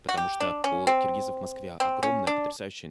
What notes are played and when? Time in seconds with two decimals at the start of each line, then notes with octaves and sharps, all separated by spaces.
0.09 F#4
0.17 G4
0.40 D4
0.64 C#4
0.87 C4
1.80 C4
2.03 C#4
2.27 D4